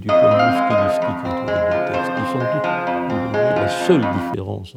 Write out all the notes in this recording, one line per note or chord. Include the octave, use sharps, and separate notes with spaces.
F2 D#5
C4
F5
G#3
D#5
F3
F2
C4
G#3
F3
F2 C5
C4
G#3
F3
F2
C4
G#3
F3
F2
F2